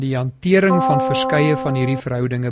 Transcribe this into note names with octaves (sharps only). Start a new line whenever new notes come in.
C4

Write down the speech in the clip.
die hantering van verskeie van hierdie verhoudinge